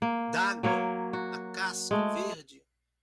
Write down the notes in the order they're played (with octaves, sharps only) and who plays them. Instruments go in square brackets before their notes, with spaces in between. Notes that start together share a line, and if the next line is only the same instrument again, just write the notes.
[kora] A#3
F#3 A#3 A#4 C#5
F#4
G#3 A3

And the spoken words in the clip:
d'água na casca verde,